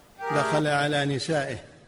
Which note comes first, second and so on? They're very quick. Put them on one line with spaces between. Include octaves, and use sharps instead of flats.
G4 A#4 G#4 A3